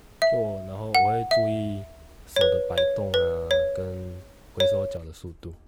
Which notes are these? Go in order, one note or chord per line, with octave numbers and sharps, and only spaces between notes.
E5
F#5
E5
C#5
B4
C#5
B4
C#5
C#5